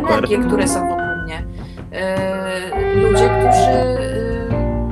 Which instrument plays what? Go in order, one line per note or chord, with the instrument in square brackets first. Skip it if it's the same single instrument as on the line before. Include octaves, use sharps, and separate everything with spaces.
[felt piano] C#6
B3
C#4
F4
F#6
[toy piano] B4
[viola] G4 [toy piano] G5
[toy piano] B4 D#5 G#5
D#5 F5 F#5